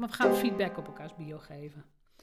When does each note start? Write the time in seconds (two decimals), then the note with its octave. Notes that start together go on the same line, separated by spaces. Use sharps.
0.22 G#3 B3 G4 C5 D#5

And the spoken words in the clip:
Maar we gaan feedback op elkaars bio geven.